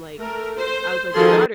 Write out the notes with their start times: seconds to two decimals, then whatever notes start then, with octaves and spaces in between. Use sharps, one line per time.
0.18 A3 A#4
0.57 C5
1.12 D#3 F3 F#4 G#4 A4 C6